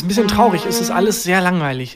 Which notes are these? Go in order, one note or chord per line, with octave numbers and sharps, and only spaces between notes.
G#3
A#3